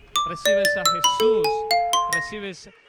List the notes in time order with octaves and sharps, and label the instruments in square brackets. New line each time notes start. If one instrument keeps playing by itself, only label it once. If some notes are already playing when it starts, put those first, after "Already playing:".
[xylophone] D6
D5
A6
E6
B5
A4
G#5
F5
C6
A#6